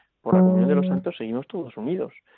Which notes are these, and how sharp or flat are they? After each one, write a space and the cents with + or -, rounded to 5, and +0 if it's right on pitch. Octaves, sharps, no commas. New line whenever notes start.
F#3 -5 C#5 +0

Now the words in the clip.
por la comunión de los santos seguimos todos unidos